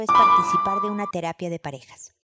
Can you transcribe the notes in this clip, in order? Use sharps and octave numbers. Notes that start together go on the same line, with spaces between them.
D6
B5
D6